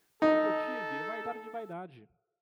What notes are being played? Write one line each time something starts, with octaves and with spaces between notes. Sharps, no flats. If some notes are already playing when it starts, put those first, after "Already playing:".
D#4 A4